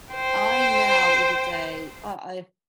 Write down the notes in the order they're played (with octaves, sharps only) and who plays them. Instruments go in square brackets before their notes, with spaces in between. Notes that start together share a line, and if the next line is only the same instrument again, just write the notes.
[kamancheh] C5 G5